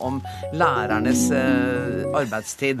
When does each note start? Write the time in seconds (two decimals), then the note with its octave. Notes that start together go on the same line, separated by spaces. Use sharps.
0.05 F#2 G#5
0.25 F#5
0.34 F#2
0.43 C#5
0.62 C#3 B4
0.76 F#4
0.90 F#2 D#4
1.05 B3
1.19 F#3 B3
1.47 F#2 C#4
1.76 C#3 C#5
2.04 C#5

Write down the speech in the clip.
om lærernes eh, arbeidstid.